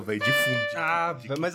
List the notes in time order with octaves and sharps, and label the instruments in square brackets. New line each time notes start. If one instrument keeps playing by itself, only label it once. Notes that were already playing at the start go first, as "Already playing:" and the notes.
[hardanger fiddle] D5